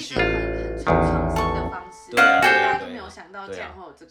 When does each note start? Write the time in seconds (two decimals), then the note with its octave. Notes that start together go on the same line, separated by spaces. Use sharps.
0.17 A1 F4
0.87 A1 E2 D#3
1.36 A4 C#6
2.17 C#4 C5 D5 D#5 F5 F#5
2.42 F#4 G4 A4 C5 G5 G#5